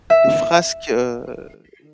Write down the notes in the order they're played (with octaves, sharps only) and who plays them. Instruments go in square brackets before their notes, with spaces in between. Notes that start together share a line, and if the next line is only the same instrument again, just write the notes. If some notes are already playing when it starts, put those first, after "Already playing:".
[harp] E5